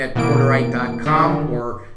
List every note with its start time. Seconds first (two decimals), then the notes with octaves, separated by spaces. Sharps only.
0.15 B2 E3 A#3 D7
1.06 D3 D#3